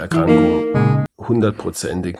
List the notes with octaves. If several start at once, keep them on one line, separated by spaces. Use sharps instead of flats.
E3 E4
A#3 D#4
A#2 C#3 G#3